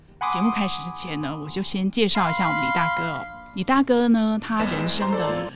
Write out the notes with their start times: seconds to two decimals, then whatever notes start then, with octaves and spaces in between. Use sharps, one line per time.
0.21 F#5 G#5 B5 C6 D6 D#6
2.15 F5 B5 C6
4.59 A1 E2 B4 D#5 E7
4.76 G#3
5.00 C5 A#5 C6
5.13 A4 D5
5.27 F4